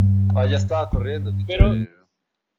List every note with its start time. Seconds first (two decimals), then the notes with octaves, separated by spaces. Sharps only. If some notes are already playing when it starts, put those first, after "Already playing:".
Already playing: G2
0.93 G2
1.60 A2